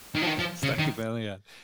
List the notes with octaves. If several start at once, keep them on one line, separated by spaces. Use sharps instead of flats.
D#3
F3
D#3
F3
C#3
D#3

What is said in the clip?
Sterke meninger.